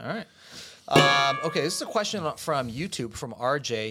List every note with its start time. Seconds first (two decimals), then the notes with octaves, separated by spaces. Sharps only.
0.96 C#5 D5